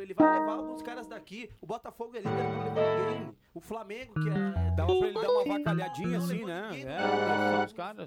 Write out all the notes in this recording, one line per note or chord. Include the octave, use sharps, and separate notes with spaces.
D#4
D#2 A2 G3 F#5
A#3 E4 F#4 A4 D#5
D#3
G3
F2
F#4
A4
B4
D4
E3
G#5
F3
G#2 G3 F#5 F#6